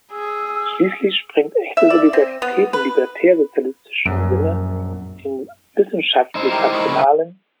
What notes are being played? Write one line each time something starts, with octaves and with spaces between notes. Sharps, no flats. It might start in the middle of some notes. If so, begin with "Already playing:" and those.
G#4 E6
E5
D5
C4
B3
B4
A#1 F#2
D#4 E4 C5
G4 A#4 C6
D#5 B5 C#6
C#3 A#3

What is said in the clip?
Schließlich sprengt echte Solidarität im libertär-sozialistischen Sinne den wissenschaftlich rationalen,